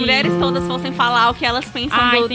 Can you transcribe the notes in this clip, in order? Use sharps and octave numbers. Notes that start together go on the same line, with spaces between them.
F3